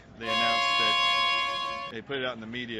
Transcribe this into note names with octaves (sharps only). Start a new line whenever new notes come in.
F4 C#5